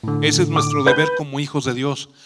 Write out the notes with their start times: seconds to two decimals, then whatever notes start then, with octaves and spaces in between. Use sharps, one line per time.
0.04 A2 D3
0.56 D6
0.86 B4 G6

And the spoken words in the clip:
Ese es nuestro deber como hijos de Dios,